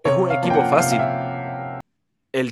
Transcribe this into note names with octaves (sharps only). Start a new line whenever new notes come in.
C3 C#5
F5
F3 A#3 C#4
G5
F#5
C3 F5
F5
E5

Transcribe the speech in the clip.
es un equipo fácil. El